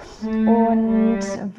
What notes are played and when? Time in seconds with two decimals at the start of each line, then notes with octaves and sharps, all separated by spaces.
0.21 A3
0.85 G3